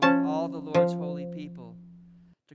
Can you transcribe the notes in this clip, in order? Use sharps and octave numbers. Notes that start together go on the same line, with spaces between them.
F3 C#4 A5
F3